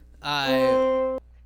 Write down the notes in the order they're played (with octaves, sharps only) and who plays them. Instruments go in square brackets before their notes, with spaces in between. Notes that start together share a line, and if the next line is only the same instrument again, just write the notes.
[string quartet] C4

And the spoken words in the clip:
uh,